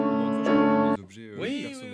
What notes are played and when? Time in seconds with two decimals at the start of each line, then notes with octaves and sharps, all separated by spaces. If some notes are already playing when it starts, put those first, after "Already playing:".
Already playing: D3 A3 C#4
0.46 D3 A3 C#4